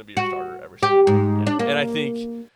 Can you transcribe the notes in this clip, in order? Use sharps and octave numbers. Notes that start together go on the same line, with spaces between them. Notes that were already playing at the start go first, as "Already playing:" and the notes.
F#4
G4
G#2
D4
A#3